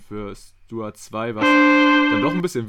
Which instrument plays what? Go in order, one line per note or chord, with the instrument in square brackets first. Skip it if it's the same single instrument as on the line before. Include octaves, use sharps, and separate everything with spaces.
[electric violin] D4 C5